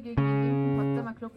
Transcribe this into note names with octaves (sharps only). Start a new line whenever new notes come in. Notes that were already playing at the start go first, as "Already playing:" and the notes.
C#3